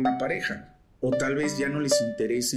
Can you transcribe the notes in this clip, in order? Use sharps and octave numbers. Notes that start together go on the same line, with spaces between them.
F#5
D5
G3
D5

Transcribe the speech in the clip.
una pareja o tal vez ya no les interese